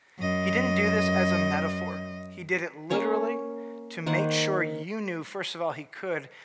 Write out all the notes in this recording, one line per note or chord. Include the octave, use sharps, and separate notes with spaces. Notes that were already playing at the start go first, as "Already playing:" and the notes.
F#2 D#5
A#3 C#4 C#5
D#3 A#3 C5 F#5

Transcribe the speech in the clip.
He didn't do this as a metaphor, he did it literally to make sure you knew, first of all, he could,